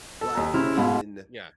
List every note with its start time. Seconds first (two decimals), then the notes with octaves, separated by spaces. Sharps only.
0.21 A4
0.35 D#2 A#5
0.54 C#3 C4 E4 F6
0.77 G#2 B2 F5 B5